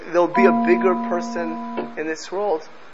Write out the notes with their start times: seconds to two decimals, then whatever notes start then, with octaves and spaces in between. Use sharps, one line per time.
0.34 A#3 F5 B5